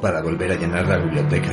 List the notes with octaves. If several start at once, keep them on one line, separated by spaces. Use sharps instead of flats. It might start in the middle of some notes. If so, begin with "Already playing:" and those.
B2
F#3
F#2
F#2
G1
G2 D3
E3 E4
D3 F#3
B3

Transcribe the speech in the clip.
para volver a llenar la biblioteca